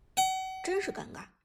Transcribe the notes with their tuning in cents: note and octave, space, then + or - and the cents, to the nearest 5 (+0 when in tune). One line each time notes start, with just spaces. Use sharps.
F#5 +35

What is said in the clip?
真是尴尬，